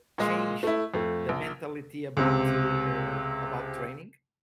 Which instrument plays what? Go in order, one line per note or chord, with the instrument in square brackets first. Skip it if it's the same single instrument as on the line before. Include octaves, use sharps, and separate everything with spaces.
[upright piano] A#2 G#3
A3 E4
F2 A3
A#1
C#2 C3